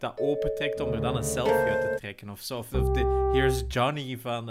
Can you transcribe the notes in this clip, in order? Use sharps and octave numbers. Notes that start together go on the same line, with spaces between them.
A4 C#5 D#5
D2 C#3
A3 A#3 C5
C2 G4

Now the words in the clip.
Dat opentrekt om er dan een selfie uit te trekken. Of zo. Of, de Here's Johnny van.